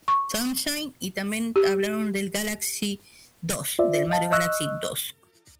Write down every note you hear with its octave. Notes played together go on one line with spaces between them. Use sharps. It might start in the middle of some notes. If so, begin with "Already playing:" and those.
C#6
G4
F4 C5 D5 E5
D#5 F5 A5
D#5 C#6 E6 F#6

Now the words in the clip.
Sunshine y también hablaron del Galaxy 2, del Mario Galaxy 2.